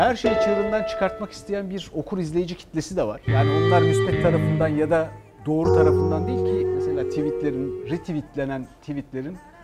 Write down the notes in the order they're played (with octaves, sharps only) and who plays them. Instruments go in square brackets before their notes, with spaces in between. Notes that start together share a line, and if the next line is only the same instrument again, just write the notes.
[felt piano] A4 E5
[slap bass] A2 [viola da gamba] G4
[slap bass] G#2 [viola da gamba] D#3
[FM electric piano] F#2 F#4 G#4 A#4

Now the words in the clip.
Her şeyi çığırından çıkartmak isteyen bir okur izleyici kitlesi de var. Yani onlar müspet tarafından ya da doğru tarafından değil ki mesela tweetlerin, retweetlenen tweetlerin